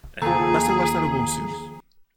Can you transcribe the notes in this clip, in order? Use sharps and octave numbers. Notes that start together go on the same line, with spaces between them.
D#2 F3 G#4 A4 A#5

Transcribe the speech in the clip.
É. basta lá estar o bom senso.